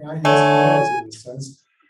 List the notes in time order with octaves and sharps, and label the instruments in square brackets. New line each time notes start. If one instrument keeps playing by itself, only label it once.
[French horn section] D3 [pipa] A3 [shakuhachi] C#5 [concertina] G#5